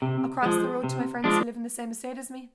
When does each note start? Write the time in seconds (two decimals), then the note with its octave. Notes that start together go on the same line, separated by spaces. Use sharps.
0.02 C3
0.43 F3 G#3
0.84 C3
1.24 F3 G#3 D4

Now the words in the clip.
across the road to my friends who live in the same estate as me?